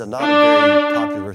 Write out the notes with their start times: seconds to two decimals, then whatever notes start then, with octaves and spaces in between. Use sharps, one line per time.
0.20 D4